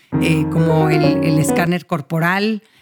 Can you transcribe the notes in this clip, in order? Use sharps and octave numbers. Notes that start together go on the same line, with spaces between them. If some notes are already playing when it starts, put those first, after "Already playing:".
F2 D#3
B4
A#4
F#4
F4
F#2 D#3 C#4
B3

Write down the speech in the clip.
eh, como el, escáner corporal,